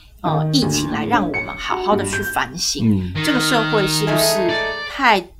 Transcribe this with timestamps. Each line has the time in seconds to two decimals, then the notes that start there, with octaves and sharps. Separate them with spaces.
0.25 D#3
0.62 D2
0.91 A2
1.12 C#4
1.34 C#7
1.71 F#4
1.92 G2
2.13 G6
3.16 D#3
4.07 G#3 A3 D#4
4.49 D5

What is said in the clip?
呃疫情来让我们好好的去反省，嗯，这个社会是不是太。